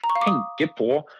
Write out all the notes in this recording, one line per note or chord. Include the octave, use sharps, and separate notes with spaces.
A#5
C#6
F5
D6
D#6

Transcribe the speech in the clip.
tenke på